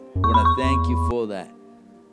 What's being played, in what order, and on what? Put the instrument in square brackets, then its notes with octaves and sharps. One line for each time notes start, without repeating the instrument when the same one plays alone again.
[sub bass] F#2
[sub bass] E2 [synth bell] C#6
[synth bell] B5
C#6
[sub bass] E2